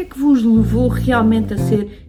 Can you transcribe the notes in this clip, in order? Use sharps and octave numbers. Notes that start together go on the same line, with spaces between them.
A#1
G2
C3 F3